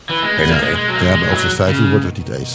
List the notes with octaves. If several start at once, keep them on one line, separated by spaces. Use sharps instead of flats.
E3
G#3
B3
A#3
G#3
G#3
F#3
A#3
G#3
G#3
E3
F#3
C#3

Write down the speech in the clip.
Peter ja. Ja, maar over dat vijf uur wordt het niet eens.